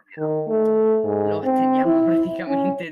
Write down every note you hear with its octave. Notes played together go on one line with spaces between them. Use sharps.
D#3
A3
G#2
C4
E4
C#4